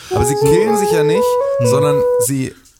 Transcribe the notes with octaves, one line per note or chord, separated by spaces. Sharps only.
F#4
G#4
A4
G#4
A4
B4
C#5
B4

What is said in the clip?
aber sie so, killen sich ja nicht, sondern sie